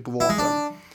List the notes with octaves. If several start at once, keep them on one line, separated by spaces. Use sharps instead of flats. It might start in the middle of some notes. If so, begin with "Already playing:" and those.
E4
G#3
D4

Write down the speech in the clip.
på vapen.